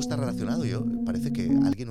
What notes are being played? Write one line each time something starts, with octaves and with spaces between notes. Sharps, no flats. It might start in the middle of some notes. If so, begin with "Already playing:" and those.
Already playing: B3
A#2
F#3
A#3
A#2
A#3
A#3
C#3
A#3
C#3 C#4